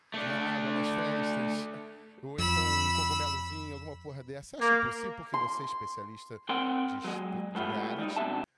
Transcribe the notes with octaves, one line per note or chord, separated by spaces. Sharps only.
A3 D4
F2 B5 E6
A#3
C6
C4 A#4 F#5 G5 C6
F#3 G#3
G#3 A3 B3 E4 F4 G4
G3 D#4
F2 B2 A3 D4 E5 A5